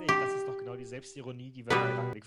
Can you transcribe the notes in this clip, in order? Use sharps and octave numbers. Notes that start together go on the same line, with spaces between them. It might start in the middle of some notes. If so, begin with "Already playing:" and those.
Already playing: D#4
G4
B2 G3 B3 B4